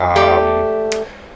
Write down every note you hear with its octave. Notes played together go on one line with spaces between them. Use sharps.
A3 G4 D5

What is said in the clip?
Um,